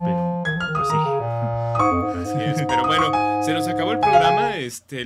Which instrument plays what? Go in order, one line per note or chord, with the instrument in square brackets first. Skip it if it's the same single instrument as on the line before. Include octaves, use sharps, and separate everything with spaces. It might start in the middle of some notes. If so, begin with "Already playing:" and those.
Already playing: [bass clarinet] F3
[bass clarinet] D#3 [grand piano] G#6
[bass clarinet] F3 [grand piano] F6
[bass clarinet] D#3
[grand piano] D#6
[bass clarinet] C#3
[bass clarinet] D#3 [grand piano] A#5
[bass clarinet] C#3
A#2
[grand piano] D#6
[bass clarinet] G#2 [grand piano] C#6
[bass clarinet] F2
G#2
F2
G#2
[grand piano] A#5
D#6
C#6
G#5
[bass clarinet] C#3 [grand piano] G#5
[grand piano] F5
G#5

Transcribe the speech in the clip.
pero pues sí. Así es, pero bueno, se nos acabó el programa, este,